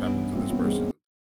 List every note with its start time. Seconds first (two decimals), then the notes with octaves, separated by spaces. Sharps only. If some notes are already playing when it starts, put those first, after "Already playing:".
Already playing: G2 B3 C#4
0.14 E3
0.35 G2 A#3 C4
0.49 B3 C#4
0.57 E3
0.64 G#3 A#3